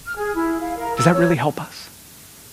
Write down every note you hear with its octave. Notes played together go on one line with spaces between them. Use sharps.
F6
G#4
E4
F5
A#4
E6
C#5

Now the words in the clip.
Does that really help us?